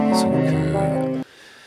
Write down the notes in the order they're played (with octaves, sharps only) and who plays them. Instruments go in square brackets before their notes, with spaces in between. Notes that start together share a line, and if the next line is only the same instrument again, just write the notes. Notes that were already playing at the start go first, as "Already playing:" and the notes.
Already playing: [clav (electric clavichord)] D3 [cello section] A3 C4
[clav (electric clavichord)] F#3
[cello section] C3 D#3 [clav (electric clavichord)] D#4
[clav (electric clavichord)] F#3
[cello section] C3 [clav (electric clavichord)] G3
[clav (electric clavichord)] C4